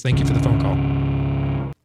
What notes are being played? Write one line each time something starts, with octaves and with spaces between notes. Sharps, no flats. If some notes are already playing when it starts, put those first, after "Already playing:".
G#1 C#2 C#3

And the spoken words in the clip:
Thank you for the phone call.